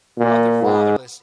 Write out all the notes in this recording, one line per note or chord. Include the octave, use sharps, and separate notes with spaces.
A#2
G#2